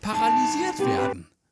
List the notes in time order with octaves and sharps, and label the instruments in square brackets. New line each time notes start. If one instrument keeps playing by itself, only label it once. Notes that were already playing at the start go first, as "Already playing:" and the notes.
[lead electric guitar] D#4 A5
[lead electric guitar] B3 C4 [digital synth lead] G4
[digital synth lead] B4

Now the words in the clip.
paralysiert werden